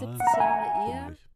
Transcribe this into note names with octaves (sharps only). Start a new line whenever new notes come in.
F#5
A#5
E5
G#5